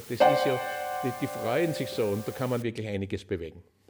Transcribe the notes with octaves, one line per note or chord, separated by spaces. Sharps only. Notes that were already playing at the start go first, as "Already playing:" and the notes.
C5 D5 F#5 G5